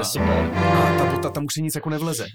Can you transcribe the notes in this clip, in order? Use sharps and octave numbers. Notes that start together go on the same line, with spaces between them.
E2 G3 A3 B3
F#2 D3 E3 F4 G4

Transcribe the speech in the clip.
je super. A ta bota tam už nic jako nevleze.